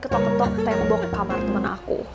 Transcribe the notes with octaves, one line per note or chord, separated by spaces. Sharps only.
C#3 G3 A#3 D#4 A#4 C#5
F3 A#3 D#4 A#4 C#5
A#2 G#3 C4 F4 G#4 A#4 C5